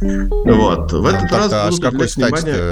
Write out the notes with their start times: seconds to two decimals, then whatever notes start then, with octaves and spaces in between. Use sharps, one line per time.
0.02 G3 D4
0.31 G#4
0.44 A#1 G3 B3 F4 E5 A#6
0.77 D#2
1.13 G5 A#6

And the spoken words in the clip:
Вот. В этот ну, раз а с какой стати внимание...